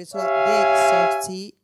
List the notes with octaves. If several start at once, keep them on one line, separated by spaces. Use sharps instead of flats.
G4 C#5 E5 F5 G#5